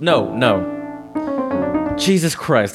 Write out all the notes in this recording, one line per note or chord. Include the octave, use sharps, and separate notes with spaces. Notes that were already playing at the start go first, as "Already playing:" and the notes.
A1 A2 E3
D4
D#4
C#4
C4
F2 D3 F#3 C#4
D4
D#4
D4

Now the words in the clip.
No, no. Jesus Christ.